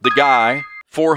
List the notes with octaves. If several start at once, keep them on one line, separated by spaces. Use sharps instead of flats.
D#6
G#6
C7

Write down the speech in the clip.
the guy for